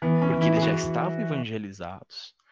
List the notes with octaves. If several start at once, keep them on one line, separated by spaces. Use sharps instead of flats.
E3 B3
C#4
E3
E4
G#4
E3 F#4